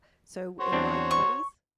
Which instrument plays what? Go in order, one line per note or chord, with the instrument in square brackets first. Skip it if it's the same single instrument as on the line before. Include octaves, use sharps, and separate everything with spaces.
[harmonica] F#4 C5 C#5
[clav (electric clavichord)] E2 C4 D4
[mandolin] C#6